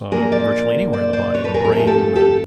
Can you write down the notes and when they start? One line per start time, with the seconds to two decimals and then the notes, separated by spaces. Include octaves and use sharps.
0.11 A#2 F3 A#3 D4 G#4 A#4
0.32 C5 D5
0.93 C5 D5
1.13 C5 D5
1.34 B4 C#5
1.44 A4 B4
1.54 G#4 A#4
1.65 A#4
1.72 A4
1.75 F3 A3 C4 E4 G#4
1.87 G4 A4
2.16 G4 A4